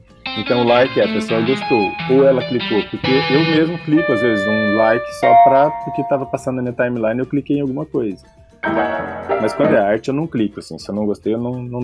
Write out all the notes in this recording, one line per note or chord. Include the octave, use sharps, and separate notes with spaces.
C4
C#4
A#2
C5
A3
E2
G#3
G#5
E3
D5
G3
B4 G#5
D5
F5 G5 A#5 C#6
D#2 G#3 E4 A#5 G6 C#7
A#4 C#5 D#5 E5 F#5 G#5
F1
G4 A#4 D5 E5 F5
G#2 E3 A3 D#4 D#5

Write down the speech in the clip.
Então o like é a pessoa gostou, ou ela clicou, porque eu mesmo clico às vezes um like só pra, porque tava passando na minha timeline eu cliquei em alguma coisa. Mas quando é arte eu não clico, assim, se eu não gostei eu não, não